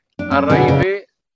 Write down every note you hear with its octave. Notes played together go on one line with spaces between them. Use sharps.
D4
C#4
B2 D3 G#4
C#3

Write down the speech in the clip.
a raíz de